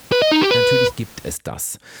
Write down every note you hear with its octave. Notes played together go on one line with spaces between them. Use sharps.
B4
D#5
D#4
G4
B4